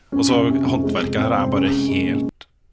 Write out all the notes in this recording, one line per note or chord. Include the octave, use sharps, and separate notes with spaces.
F2 C#4
C3
C3
F2
G#3
C3
G#3 C4
C3
G#3 C#4
G#3
G#3
A#2